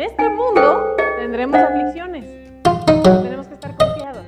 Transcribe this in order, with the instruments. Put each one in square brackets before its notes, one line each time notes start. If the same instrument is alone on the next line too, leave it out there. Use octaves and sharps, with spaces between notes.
[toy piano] D#4 G#5
G#4 A4 B4 C5 G5
G#4 D#5
D4 C5 D#5 F#5
[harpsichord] F4
D#4
F#3
D#5